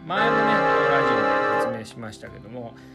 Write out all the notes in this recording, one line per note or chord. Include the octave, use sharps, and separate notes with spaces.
D#3 C#4 G#4 C5 D5 E6